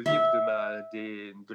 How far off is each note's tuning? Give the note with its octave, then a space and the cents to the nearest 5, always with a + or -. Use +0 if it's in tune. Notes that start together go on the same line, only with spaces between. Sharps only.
E5 -15